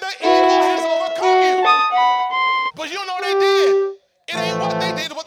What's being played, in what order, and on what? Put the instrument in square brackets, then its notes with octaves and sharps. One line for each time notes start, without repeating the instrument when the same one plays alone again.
[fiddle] E4 F#4
E5
F#4
A5 D#6
F#5 B5
C6
[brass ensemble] G4
A2 E3 F3 A3